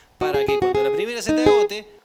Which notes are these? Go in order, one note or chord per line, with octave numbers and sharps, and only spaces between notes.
F#4
G#4
G#4
F#4
G#4
D#4
G#4